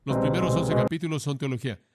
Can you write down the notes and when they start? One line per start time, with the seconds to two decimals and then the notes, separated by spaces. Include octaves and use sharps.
0.09 C2 B2 G#3 C4
0.40 C2 B2 G#3 C4
0.71 B2 G#3 C4